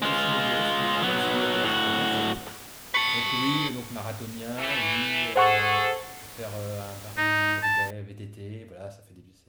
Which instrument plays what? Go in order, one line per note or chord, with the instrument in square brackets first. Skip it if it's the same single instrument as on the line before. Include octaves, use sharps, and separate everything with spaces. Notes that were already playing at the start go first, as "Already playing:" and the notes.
[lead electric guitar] G#3 F4
F#3 B3
A2 F#4
[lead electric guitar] B4 A5 [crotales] C#6 C#7 F#7
[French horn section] E3 A3
[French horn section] G#4 A4 [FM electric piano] C5 F#5 C#6
[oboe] D#4
A5